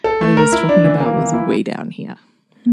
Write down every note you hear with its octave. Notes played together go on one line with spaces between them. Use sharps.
A4
A3
A#4
E4
D4
E3
A#3
E3
E4